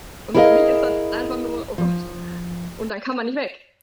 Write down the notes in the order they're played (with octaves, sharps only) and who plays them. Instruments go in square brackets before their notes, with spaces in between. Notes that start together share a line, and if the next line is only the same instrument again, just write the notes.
[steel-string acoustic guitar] E4 G#4 A#4 C#5 D#5 F5
F3